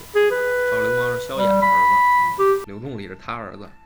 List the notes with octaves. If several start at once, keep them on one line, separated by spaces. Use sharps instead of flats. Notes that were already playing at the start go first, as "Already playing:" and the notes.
G#4
B4
G3
B5
G4